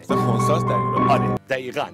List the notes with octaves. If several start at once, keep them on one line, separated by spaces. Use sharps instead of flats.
B1 B2 G3 C#6
C#6
C6
B1 B2 G3 C#6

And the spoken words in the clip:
مثلا خونساز در این رابطه. آره دقیقا.